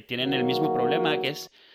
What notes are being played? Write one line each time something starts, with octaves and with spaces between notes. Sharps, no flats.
E2 D#3 F#3 A#3 F#4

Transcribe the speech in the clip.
tienen el mismo problema que es